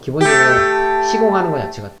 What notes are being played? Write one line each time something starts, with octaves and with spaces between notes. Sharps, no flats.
A3 G4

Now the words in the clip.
기본적으로 시공하는 것 자체가